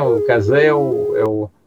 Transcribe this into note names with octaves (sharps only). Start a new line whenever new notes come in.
A#4
G#4
G4
G#4
E4
G#4